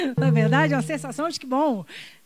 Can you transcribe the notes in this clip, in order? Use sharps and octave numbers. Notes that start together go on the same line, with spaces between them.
D#3